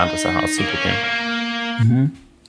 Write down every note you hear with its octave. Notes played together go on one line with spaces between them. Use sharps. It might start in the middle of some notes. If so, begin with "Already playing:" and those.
Already playing: D#4
A#3
C#4
A#3
A#3